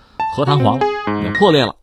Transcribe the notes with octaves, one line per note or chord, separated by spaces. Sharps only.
A5
F#4
C4
G#4
G#2
A#6